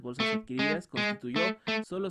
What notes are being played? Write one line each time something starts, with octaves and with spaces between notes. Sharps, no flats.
A3
G#3
G#3
A3
A3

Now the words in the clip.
bolsas adquiridas constituyó solo